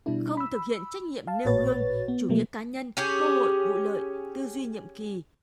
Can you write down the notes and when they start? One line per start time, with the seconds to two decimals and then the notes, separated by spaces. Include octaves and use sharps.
0.06 B2 G3 D4 E4
0.37 B5 E6
1.27 F5 A5
1.45 A1 A#2 F#4 B4 C#5 A6
2.08 B3
2.29 B2 F3 F#3 A3 A#3
2.97 C#4 G4 G#4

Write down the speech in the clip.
không thực hiện trách nhiệm nêu gương, chủ nghĩa cá nhân, cơ hội, vụ lợi, tư duy nhiệm kỳ,